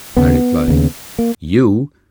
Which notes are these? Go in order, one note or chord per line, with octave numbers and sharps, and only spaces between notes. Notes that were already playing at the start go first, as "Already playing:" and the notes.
D#2 C#3 B3
D#2 C#3
A#3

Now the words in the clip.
I replied. You